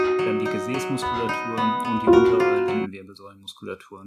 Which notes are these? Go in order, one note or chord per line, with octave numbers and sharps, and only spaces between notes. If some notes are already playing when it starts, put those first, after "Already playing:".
Already playing: D#4 F#4
F#3
D#4
F#3
B3
D#4
B3
B3
F4
F#4 A#4
F4
F#3